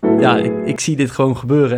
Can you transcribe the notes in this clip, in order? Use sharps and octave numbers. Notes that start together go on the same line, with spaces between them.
A2 F#3 B3 E4 F#4 A4
G#4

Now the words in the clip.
ja, ik, ik zie dit gewoon gebeuren.